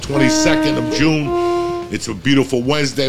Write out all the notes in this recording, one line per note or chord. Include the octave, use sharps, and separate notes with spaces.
D#4
F4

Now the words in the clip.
The 22nd of June. It's a beautiful Wednesday.